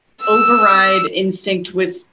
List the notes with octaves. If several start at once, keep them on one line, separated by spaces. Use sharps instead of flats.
E6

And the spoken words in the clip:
override instinct with